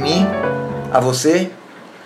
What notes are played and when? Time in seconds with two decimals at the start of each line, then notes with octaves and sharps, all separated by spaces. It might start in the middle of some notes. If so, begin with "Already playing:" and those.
Already playing: F#1 F#2 E3 F#4 G4
0.12 E5
0.18 A3 D5
0.33 C#5
0.43 C#3 B4
0.68 C#2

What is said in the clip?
mim? A você?